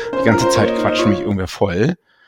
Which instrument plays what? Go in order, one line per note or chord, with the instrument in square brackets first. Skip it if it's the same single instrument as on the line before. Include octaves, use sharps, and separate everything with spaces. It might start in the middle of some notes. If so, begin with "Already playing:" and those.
Already playing: [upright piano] A#4
[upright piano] C#4 [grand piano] C5
[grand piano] A#4
[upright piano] F4
[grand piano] C5
[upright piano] A#3 [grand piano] C#5
[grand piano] D#5
[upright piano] D#4
[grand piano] D#5
[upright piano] F4 [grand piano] C#5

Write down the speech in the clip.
Die ganze Zeit quatscht mich irgendwer voll.